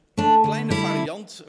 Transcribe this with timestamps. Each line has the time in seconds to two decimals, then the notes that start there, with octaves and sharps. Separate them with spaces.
0.17 A3 D4
0.44 D3
0.70 G3 E4